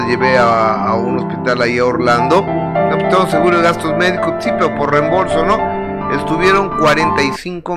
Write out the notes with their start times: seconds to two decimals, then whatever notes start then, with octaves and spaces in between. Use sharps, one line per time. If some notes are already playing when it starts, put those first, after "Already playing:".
Already playing: G2 E3 A5 C6
0.10 B5
0.20 G3 A5 C6
0.48 G3 G5 B5
0.77 G2
1.06 E3
1.34 C3
1.62 F2
1.91 E3
2.18 C3 F5 A5
2.47 E3 E5 G5
2.75 G3 D5 F5
3.04 F3 E5 G5
3.32 A2 D5 F5
3.60 F3
3.88 A3 D5
4.17 F3 E5
4.45 A2 D5 F5
4.74 D3
4.93 D5
5.02 F2 E5
5.30 G3 D5 F5
5.58 G3 F5 A5
5.87 D3
6.01 B5 D6
6.15 D3
6.43 F3 B5 D6
6.72 A3 B5 D6
7.00 G2 A5 C6